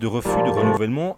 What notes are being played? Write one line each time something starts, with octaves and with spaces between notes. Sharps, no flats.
A#2 F3 G3 A#3
C3 F3 A3